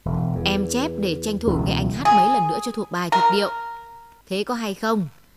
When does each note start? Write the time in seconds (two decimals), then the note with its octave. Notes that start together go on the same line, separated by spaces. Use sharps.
0.05 E1
0.35 E2
1.47 E1 C#2
2.05 G#4
3.12 A#4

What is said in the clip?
Em chép để tranh thủ nghe anh hát mấy lần nữa cho thuộc bài thuộc điệu. Thế có hay không?